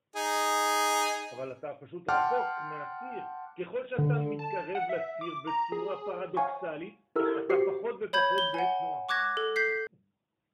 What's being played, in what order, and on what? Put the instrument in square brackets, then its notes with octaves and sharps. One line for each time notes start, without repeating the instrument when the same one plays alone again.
[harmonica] D#4 G#4
[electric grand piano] F#5 G5 A5 C6 D6 F6
[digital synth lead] D3
A5
F#5
E5
D6
A#5
G#4
[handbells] C#5 F5 F#5 G#5 C#6
E4 G4 A4 A#4 E6
F#4 G4 C5 C7 C#7
[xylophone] C#5 B5 G6 G#6
G7
F#5 G#5
C#6 D6 F#6 G#6 A#6
A4
G6 B6 C7